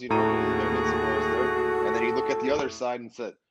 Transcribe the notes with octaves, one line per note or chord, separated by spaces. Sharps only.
D#2 A2 F#4 G#4 A4 A#5 D#7